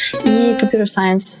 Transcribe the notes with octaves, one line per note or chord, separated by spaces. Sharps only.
C#5
A4
C4